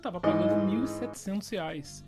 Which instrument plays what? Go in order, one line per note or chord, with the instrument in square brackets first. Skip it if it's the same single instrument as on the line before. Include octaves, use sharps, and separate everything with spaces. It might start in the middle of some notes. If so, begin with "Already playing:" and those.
[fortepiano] G#2 E3 D#5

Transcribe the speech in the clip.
tava pagando 1.700 reais.